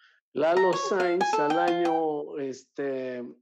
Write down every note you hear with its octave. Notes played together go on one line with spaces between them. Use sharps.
A#5
C#5
F5
G#5
A4
G5
F4
G5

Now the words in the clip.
Lalo Sainz al año este,